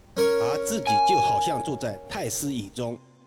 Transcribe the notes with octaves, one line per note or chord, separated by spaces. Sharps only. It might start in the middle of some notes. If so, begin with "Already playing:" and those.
C#4 A#4 C#5
G#5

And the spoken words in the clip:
而自己就好像坐在太师椅中，